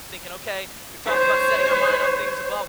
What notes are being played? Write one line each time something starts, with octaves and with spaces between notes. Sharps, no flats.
C5 C#5